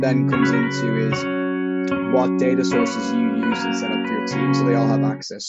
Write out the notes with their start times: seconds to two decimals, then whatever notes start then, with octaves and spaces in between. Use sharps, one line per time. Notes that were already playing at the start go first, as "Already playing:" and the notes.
Already playing: C#3 F#3 C#4
0.32 C#3 F#3 C#4 C#5
0.42 B4
0.53 A#4
0.63 B4
1.12 F#3 C#4 C#5
1.91 F#3 C#4
2.71 F#3 A#3 C#4 B4
2.80 C#5
2.87 B4
3.43 B4
3.52 F#3 A#3 C#4 A#4
3.79 A#4
4.05 B4
4.31 C#3 F#3 A#3 C#4